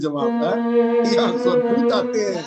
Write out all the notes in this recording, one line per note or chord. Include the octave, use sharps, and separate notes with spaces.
A#3
A#3
B3
A#3
B3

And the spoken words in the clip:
जब आता है यहाँ स्वर्गदूत आते हैं